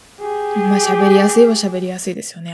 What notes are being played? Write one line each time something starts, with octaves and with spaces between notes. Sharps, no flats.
G4 G#4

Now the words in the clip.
まあ喋りやすいは喋りやすいですよね。